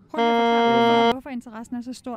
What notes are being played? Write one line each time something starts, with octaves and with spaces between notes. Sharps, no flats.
A#3